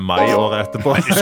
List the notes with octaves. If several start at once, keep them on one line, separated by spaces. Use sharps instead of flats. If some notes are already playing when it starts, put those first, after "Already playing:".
G#3 C#4 A#4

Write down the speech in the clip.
mai året etterpå.